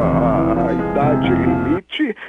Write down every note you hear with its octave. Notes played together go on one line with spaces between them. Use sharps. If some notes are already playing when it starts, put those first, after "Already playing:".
Already playing: F1 E2 C3 E3
C3
E3
F3
G#3
C3
F2
F3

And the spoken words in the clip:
a, a, a idade limite